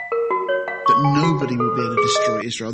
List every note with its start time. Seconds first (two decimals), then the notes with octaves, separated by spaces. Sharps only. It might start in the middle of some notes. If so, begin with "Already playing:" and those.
Already playing: F5
0.12 A#4
0.31 F#4
0.49 C#5
0.68 F5
0.86 C#6
1.04 G#5
1.23 F#4
1.41 C5
1.60 A4
1.79 B4
1.97 G#4
2.15 D#5